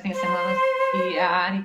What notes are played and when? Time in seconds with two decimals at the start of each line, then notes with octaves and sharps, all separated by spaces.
0.14 C5 C6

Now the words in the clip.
tem semanas que é a Ari